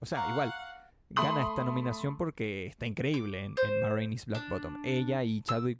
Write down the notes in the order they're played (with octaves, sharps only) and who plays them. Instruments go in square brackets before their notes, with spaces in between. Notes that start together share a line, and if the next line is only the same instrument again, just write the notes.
[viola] F5 F#5 [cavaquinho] A#5 C#6 D6
[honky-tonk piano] A3 B5 C6 D#6 F#7
[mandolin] D6
C5
D4
E6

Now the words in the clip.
o sea, igual, gana esta nominación porque está increíble en, en Black Bottom. Ella y Chadwick